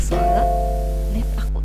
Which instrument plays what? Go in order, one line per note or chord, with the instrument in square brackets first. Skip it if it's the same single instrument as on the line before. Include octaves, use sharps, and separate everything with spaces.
[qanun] F3 A3 F#4